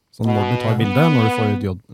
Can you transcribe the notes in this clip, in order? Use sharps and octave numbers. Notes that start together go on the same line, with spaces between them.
B2
B3